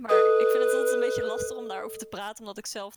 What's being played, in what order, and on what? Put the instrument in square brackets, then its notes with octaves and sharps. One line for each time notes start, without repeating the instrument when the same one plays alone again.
[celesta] A4 D#5 D#6 [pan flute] B4